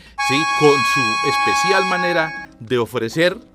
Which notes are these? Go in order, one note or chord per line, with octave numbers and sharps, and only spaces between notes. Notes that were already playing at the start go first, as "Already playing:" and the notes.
G#5 C#6